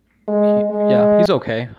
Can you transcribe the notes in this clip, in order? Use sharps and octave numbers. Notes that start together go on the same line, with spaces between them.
G#3
G#3